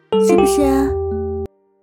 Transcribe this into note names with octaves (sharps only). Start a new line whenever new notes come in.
G3 A4
F4
C2 G4
C2
E2
A3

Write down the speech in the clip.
是不是？